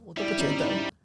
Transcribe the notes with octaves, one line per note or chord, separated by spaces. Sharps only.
G3 D4 E4
C#4 D#4
D4 E4